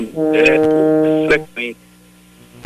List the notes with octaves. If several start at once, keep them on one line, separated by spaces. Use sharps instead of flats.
D#3